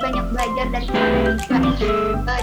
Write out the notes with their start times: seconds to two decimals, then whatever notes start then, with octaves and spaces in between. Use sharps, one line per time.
0.94 A3 G4 G#4 B4 E5 G5
1.50 E3 C4 C#4
1.81 A3 G#4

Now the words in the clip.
banyak belajar dari sana juga. Uh,